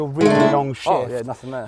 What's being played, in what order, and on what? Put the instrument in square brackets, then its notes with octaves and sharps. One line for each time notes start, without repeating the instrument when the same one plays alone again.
[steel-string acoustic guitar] G#3
A3
D4
C3
E4